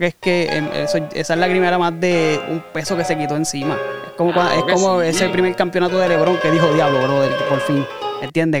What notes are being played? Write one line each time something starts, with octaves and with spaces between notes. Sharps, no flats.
A#5
G#5
A#2 F#3 A3 D4
F3 G#3 C#4 E4 F5
D3 F3 G#3 C4 F5
A#2 F#3 B3 E4
C3 F3 G#3 C#5
C#3 F#3 B3 D4 C5
A#2 F#3 A#3 D#4 A#4
D3 F#3 A3 B4
C#5
C5
C#5
C5
C#5
C5
C#3 F3 A#3 C#5
C5
C#5
C5
C#5
C5
C#5
C5
C#5
C5
C#3 F3 A3 C#5
C5
C#5
C5
B4
A4
G#4
B3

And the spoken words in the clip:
que es que em, eso, esa es la más de un peso que se quitó encima. Es como, Claro cuando- es como sí. ese primer campeonato de LeBron que dijo, diablo, brother, que por fin, ¿me entiendes?